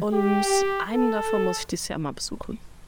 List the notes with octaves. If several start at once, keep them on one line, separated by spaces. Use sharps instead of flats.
G4
A4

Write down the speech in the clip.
Und einen davon muss ich dieses Jahr mal besuchen.